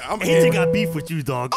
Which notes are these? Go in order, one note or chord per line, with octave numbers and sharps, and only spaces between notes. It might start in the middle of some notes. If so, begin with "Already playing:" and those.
E3
E3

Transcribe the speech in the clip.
I'm a AJ gamer. got beef with you, dog.